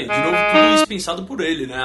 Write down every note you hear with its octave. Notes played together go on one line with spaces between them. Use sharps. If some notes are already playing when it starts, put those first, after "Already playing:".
G#3
G#3
D#4